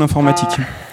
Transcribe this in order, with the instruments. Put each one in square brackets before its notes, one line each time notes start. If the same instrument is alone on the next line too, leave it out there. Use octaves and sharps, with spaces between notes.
[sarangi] F3